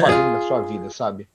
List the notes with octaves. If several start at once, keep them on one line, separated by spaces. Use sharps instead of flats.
F4 G#4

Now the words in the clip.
fazendo da sua vida, sabe?